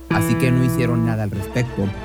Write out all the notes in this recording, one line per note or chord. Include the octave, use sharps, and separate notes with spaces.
E3